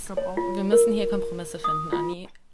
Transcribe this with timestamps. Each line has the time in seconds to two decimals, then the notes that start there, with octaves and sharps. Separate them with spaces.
0.17 C#5
0.37 F4
0.72 A#4
1.64 D#6
1.93 F4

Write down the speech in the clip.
Ich glaube auch. Wir müssen hier Kompromisse finden, Anni.